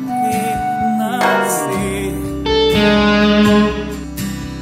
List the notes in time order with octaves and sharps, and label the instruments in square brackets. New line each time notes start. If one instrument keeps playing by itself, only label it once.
[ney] F#5
[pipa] B2 A#3 F#4
[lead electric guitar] A4
G#3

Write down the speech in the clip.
renascer.